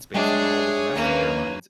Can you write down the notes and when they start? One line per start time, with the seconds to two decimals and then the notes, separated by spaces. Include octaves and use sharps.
0.14 G#3 D4 G#4 C#5 E5 G5
0.95 D#2 A#3 C#4 B4